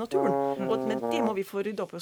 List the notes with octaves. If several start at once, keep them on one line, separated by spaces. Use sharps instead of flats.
C#3
C3
A#2